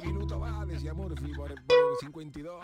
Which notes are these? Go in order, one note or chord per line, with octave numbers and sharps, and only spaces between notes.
D2 C#3 E4
B4 C#6